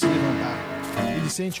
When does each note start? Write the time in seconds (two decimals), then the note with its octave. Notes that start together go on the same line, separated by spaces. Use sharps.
0.02 G1 F#2 C#3 E3 E4
0.96 B1 A#2 G3 F4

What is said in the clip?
se levantar. Ele sente